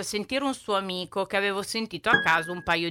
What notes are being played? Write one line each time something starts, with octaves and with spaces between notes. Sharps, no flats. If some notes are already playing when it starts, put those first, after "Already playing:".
G#6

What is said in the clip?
a sentire un suo amico che avevo sentito a caso un paio